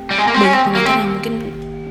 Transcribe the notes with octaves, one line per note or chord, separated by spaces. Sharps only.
G3
G#3
A#3
C4
C#4
C4
A#3
C4